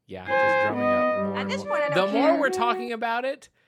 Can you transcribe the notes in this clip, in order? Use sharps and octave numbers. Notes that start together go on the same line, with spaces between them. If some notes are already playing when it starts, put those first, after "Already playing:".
C5 G#5
B3 D#5
G3
D5
C#4
F#4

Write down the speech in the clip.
yeah, just drumming up more At and this more. point, I the don't more care. we're talking about it,